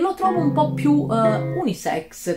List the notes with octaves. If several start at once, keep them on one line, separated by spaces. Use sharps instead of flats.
A3 E4 B4 G#5 B5 A#6
C#3 E3 F#3 C4
C#3 E4 F4 C5 A#6 C7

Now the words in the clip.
lo trovo un po' più eh, unisex